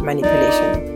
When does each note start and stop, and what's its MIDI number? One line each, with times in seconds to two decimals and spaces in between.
0.23 0.77 63
0.23 0.74 74